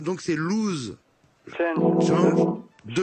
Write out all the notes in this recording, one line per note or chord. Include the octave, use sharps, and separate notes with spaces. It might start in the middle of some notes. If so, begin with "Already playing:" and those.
E3 F#3 A3 B3